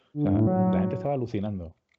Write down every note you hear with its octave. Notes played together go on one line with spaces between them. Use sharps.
D3
G2
A2
F#3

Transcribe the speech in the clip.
O sea, la gente estaba alucinando.